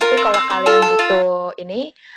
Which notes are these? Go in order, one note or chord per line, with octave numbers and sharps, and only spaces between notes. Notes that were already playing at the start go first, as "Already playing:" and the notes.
F4 A#4
C4
C4
C4
F4 A4
A4
F4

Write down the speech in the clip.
Tapi kalau kalian butuh ini